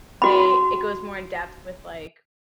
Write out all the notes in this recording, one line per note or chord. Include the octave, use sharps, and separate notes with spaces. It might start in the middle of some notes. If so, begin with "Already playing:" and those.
F#4 B5